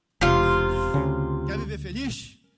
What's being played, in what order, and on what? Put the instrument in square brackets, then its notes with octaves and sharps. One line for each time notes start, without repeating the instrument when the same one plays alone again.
[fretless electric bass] E1 [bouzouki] C3 F4
[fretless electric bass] D2 C#3